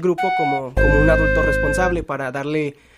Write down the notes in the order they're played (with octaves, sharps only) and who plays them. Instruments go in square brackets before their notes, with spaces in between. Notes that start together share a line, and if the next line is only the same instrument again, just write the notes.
[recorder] F#5
[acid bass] G#1 [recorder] C5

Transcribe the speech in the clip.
grupo como, como un adulto responsable para darle,